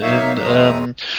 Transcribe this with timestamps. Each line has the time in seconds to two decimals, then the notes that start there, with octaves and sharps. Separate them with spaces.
0.02 F#3 A#3 D#4 C#5 E5 F5
0.43 E2 G#3 A3 C4 A#5 D#6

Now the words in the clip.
in ähm,